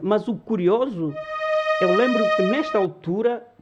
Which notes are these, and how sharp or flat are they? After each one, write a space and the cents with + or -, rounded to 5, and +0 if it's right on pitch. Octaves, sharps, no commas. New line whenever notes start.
D#5 +0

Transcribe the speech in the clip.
Mas o curioso, eu lembro que nesta altura